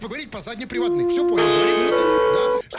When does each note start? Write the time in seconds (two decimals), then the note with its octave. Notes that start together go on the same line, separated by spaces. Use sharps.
0.73 F4
1.37 G#3 A3
1.91 C#4 B4